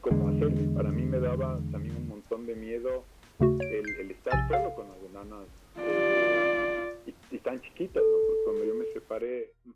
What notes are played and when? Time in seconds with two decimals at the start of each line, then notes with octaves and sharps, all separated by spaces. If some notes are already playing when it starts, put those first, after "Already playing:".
0.11 E2 D3 G#3
3.40 D#2 C#3 A3 F#4
3.60 C#5 D7
3.84 G6 C7
4.30 A#1 C3 G#5 E6 A6
4.53 A4 F5
5.80 F4 D5
7.98 A4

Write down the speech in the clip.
cómo hacerlo. Y para mí me daba también un montón de miedo el, estar solo con las enanas eh, y, tan chiquitas, ¿no? Porque cuando yo me separé,